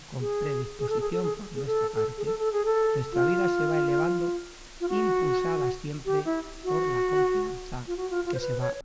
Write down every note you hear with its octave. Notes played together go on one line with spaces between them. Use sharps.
G#4
G#4
A4
G#4
A4
G#4
G#4
A4
A4
G#4
A4
A4
G#4
A4
F4
F4
F#4
G4
E4
F#4
F4
F#4
F4
F4
C5
B4
C#5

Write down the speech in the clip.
con predisposición por nuestra parte, nuestra vida se va elevando impulsada siempre por la confianza que se va